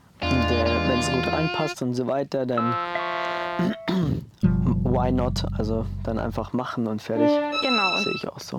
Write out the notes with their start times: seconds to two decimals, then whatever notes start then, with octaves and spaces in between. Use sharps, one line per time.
0.23 E2 G#3 D4 F4
0.66 F4
2.58 F3 E6
2.95 E5 C#6
4.43 F#1 B2 F3 G3
7.16 D4
7.57 E6